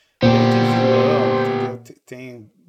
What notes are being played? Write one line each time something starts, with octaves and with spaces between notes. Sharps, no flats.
A#2 B3 G4 C5